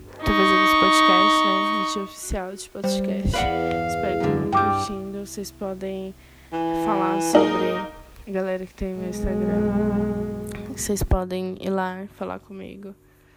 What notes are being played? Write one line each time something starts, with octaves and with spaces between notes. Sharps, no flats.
D#4 C#6
G3 C5
E2 B4 D5 F5 F#5
F#2 D3
G2 G3 G5 D6 G6
E3
G#2 A#3 D#4 A#4
B1 G#3